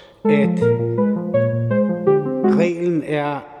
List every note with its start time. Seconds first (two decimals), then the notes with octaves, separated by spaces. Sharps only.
0.24 G#3 A4
0.43 F3
0.61 A#2 A#4
0.79 A#2
0.98 G#3 B4
1.16 F3
1.34 A#2 C#5
1.52 A#2
1.70 G#3 C5
1.89 F3
2.06 D3 G4
2.25 C4
2.43 G#3 F#4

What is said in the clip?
at reglen er